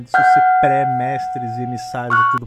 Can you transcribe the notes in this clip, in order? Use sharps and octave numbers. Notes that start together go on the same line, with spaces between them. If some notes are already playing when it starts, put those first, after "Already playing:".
F#5 F6 G6
C#6 F6 F#6